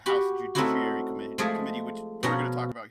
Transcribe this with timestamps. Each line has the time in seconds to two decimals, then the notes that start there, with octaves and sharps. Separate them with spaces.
0.06 F#4 G4 B5
0.55 A3 C4 C#4 D#4 E4 F#4
1.38 F3 G#3 A3 G#4 D#5
2.23 B2 F3 C#4 A#5